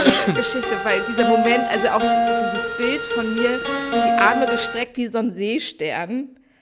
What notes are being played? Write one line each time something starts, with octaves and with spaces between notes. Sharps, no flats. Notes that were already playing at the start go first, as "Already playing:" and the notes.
G4
A#4
G4
A#4
A#3
G4
G4
A#3
A#4
A#4
A#4
A#4
A#4
C#4
A#3
G4
A#4